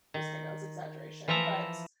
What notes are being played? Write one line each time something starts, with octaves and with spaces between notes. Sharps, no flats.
D#3
E3 F3 E5 A5 A#5